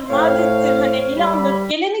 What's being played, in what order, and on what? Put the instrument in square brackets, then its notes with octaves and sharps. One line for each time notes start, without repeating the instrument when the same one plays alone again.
[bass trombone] A2 [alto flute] C5 [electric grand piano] C#5 G5 [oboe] F5
[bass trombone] G3 [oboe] B5